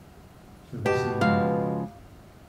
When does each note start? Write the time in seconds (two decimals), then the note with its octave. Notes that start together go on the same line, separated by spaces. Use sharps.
0.86 B2 G4 A5
1.21 C#3 F3 G#3 F5